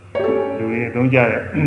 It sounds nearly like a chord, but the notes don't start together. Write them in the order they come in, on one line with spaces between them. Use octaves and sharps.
C#5 G4 A4 C#4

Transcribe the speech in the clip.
လူတွေအသုံးကြတဲ့